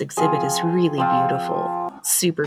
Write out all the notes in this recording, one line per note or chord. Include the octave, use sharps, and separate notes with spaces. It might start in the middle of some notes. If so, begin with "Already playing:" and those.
F3 C4 F4 G#4
F3 C4 F4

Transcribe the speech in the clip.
exhibit is really beautiful. Super